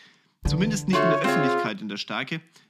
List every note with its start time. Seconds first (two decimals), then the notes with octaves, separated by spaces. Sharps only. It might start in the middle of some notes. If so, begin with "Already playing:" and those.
0.45 D3 E3
0.93 A3 D4 F4 F#4 C#5
1.24 C4 F4 G#4 C#5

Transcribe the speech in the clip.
zumindest nicht in der Öffentlichkeit in der Stärke.